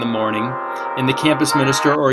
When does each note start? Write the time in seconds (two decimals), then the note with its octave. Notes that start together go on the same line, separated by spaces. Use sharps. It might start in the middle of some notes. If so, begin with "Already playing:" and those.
Already playing: C#2 C3 F3 C4
0.28 C5
0.68 A#4
1.48 F2 D#3 G#3 A#4